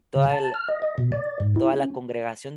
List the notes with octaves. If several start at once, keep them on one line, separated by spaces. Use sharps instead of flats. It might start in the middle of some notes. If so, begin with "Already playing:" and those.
C#3
A5
F6
D#5
D#5
B2
D5
G#2
E4
C#4